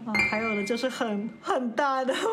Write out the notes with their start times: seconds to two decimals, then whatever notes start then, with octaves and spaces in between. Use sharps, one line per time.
0.15 C7 D7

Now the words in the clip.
啊！还有的就是很很大的